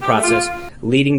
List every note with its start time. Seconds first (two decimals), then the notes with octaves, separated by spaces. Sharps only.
0.02 G4
0.13 A3
0.24 F4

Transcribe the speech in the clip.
process, leading